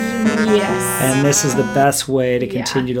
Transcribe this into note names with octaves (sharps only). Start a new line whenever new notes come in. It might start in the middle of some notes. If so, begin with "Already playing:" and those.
Already playing: G2 G3 C4
G#2 D3 G#3
D#3
G#2 G3 G#3
G3
B1 B2
G#3
G3
G#3
C4
G#1 G#2 B3